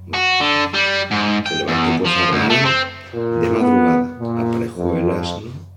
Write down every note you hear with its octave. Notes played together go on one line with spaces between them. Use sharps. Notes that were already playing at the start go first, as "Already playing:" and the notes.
F#4
D3
G3
G#2
G5
E2
F3
D2
A3
C4
A#2
B3
A#2
F2